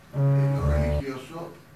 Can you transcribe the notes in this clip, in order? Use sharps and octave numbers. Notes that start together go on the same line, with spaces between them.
C#3
D2